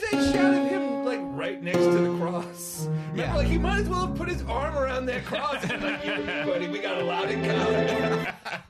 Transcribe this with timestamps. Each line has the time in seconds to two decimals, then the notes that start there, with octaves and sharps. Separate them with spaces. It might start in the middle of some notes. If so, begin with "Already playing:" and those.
0.13 C#4
0.34 C#4
1.74 F3
2.75 D#3
3.24 A#1
3.94 C#2
4.25 C2
5.62 D4
6.67 G4
7.18 E2 C4 A4 E5 E6 A6